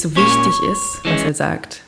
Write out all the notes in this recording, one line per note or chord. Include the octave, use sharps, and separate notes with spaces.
A#2 A#3 C#4 C#5
E3 G#3 C#4